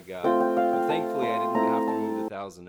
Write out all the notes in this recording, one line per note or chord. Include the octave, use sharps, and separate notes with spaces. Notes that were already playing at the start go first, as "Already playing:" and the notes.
A3 C4 F4 G5
G5
F5
G5
A5
C6
A3 C4 E4 A#5
A5